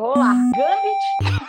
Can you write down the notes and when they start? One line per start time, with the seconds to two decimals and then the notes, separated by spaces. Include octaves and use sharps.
0.16 B3
0.54 G5
1.21 G2